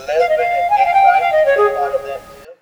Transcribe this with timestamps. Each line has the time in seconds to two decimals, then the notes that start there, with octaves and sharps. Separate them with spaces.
0.20 F5
0.29 D#5
0.38 F5
0.70 G#5
0.78 G5
0.86 F5
0.94 G5
1.14 G5
1.20 F5
1.32 D#5
1.45 C#5
1.57 G#4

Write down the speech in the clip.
lesbian and gay rights, they part of that too.